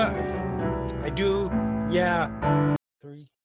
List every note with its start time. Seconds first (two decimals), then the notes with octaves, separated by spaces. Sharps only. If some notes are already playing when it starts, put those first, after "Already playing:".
Already playing: E1 D2 C3 E3 G3 G4
0.14 F#4
0.24 G4
0.34 F#3 F#4
0.59 C2 B2 E3 E4
1.51 A1 A2 E3
2.42 G1 G2 D3 E3 D4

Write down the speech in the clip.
hmm, I do. Yeah, three.